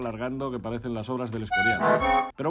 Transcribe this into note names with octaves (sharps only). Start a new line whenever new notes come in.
F#5
B2 D#3 E3 G#3 A3
C#3 C4 C#6